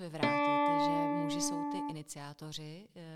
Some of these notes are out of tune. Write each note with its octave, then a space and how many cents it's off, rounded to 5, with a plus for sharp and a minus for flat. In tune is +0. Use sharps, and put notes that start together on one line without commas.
D4 -20